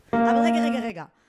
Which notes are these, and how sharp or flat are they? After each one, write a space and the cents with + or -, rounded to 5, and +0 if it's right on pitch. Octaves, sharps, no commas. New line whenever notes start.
A#3 -10